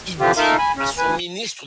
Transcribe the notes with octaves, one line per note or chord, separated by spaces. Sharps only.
D3 E3 F3 C4 F4 G4
A3 D#4 F4 A#4 E5 F5
G#5 B5
C#3 C#4
D2 B4 G#5